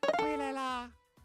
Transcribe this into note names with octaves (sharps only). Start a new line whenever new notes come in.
C#5
D#5
F5
A4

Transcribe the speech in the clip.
回来啦，